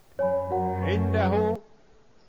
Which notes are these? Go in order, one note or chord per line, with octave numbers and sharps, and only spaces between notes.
F#2 C#5 G#5 B5
F#2 F#4 A#4 C#5 F#5 A#5
B4 F5 G#5 C#6
G#4 B4 F5